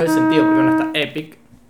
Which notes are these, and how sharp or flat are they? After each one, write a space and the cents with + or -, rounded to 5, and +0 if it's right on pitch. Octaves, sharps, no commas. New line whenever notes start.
D#4 +30